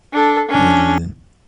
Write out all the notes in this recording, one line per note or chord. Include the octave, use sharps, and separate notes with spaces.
D4 A4
C#4 D4